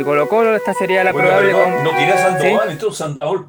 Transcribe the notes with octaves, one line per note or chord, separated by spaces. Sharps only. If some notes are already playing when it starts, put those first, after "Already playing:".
Already playing: F#4
B4
B4
B4
A#5
B4 B5
A#5
B4
F#5
B4 F#5
B4 E5
D5
F#4 E5
B4
A#5
F#4 G5
C#5
C#5
C#5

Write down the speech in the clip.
Y Colo Colo, esta sería la probable. No tiene Sandoval, entonces